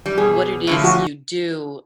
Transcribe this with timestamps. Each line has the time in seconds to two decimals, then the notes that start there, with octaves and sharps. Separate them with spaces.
0.06 G3
0.18 B2 G#4
0.67 A2 D3 F3
0.84 F#4